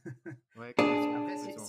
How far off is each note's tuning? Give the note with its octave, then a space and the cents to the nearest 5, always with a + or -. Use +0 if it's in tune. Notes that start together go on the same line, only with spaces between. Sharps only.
D4 +0 G#4 +0